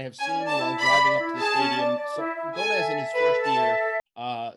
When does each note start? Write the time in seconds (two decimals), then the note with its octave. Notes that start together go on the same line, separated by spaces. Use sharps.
0.19 C#4 G#5
0.39 D5
0.48 A5
0.59 E4
0.78 D5 B5
0.98 D5
1.18 E4
1.37 G#4 A5
1.58 C#4
1.77 D5
1.96 D5
2.16 E4
2.37 E4
2.55 A4 G#5
2.75 E5
2.95 E5
3.14 A4 B4
3.35 A4
3.44 A5
3.54 E5
3.74 A4